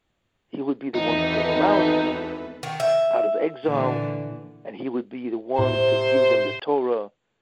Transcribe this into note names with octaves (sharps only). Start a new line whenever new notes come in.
G#1 E2 E3 D#4 A4 B4
D#3
E5
A#2 D3 E3
A2 C3 C5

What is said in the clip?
He would be the one to take him out, out of exile, and he would be the one to give them the Torah,